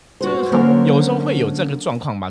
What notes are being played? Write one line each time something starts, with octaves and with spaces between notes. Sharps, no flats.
F#4 B4 C5
D3 F#3 A#3 C#4 A#4 C5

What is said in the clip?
就是好，有时候会有这个状况吧。